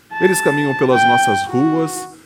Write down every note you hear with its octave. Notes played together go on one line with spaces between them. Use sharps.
A5
G5
F#4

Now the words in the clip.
Eles caminham pelas nossas ruas,